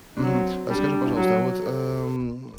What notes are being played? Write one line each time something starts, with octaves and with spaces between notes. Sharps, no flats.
D4
F#3 C4
G3 D4
E4
F#3 F#4
F#4
A4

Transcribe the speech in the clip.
Угу. Скажи, пожалуйста, а вот э,